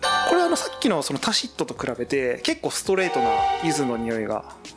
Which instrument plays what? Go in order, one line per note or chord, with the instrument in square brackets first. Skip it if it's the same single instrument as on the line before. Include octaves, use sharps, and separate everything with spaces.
[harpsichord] C5 D5 F#5 G5 A5
[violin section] G4 A#4 F#5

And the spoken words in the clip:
これはあのさっきのそのタシットと比べて結構ストレートな柚子の匂いが